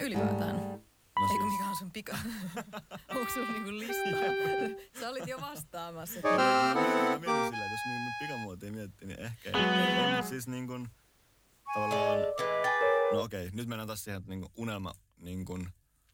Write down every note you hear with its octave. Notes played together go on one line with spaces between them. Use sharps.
G#2 G3 A3
B5
G4
G4 G5
D#4 G#4 C#5 D5
C4 G4 C5 G5 E6 F6
B3 C4 E4 A4 F#5
A#3 G4 D6
G#5
F#3 G#3 B3 G#4
G#5 C#6
G#3 A3 D5
A2 E3 G#3 B4 D6
G#4 G5 G#5 A6
A#4 C#5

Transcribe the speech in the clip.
Ylipäätään. No Eikö siis... mikä on sun pika? Onko sun niinku listaa? Sä olit jo vastaamassa. Että ei, no. ei, kun mä mietin, mä mietin sillä, että jos niinku pikamuotia miettii, niin ehkä ei. Niin. Ei, mutta siis niin kuin, tavallaan, no okei, nyt mennään taas siihen, että niin kuin unelma, niin kuin,